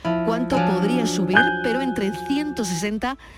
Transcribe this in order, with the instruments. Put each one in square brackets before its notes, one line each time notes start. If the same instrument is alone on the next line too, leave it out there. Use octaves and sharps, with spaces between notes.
[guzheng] F3 [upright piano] E4
[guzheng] F3 F#3 D4 [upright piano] G#5
[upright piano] G#5 F#6 G6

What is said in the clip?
cuánto podría subir, pero entre 160